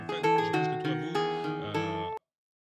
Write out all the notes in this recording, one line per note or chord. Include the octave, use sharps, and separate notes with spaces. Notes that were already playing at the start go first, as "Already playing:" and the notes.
Already playing: E2
G#4
E3 A4
G#4
D#3 F#4
D#3
E2 G#4
D#3
E3 A4